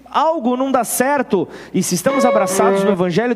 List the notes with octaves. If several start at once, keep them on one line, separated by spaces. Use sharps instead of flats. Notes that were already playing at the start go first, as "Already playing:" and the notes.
C#5
G3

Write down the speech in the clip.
algo não dá certo, e se estamos abraçados no evangelho